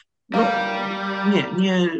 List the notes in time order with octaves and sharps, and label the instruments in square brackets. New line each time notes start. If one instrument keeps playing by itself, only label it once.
[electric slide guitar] G3 [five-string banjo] A#3 A#4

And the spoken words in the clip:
no, nie, nie.